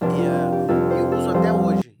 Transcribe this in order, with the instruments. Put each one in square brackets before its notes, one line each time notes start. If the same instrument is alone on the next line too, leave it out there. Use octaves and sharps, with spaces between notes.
[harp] F1 F2 C3 D4
F4
G4
G4
F1 F2 C3 A4
C5
A4
C2 C3 F3 C5